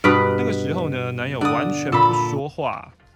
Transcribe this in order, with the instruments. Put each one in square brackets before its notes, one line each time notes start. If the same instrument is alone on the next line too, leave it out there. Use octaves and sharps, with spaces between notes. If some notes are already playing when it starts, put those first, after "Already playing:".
[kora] G2 B2 [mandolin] A#4 B4 D#6
[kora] D3 [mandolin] D5 D#6
[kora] A#2 [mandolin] A4 B5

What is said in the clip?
那个时候呢，男友完全不说话。